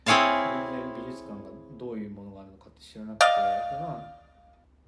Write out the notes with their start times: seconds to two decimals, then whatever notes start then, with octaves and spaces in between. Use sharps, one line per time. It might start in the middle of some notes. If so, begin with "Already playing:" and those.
0.06 C4 E4 G#4 C#5 F5 A5
3.21 D5 D#5 F5